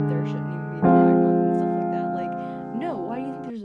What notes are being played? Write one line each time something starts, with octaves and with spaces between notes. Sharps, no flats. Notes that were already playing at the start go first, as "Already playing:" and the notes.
Already playing: D3 G#3
F3 G#3 C4 F4